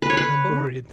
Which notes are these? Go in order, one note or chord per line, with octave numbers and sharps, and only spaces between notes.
B4
C#5
B4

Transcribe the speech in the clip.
¿Cómo?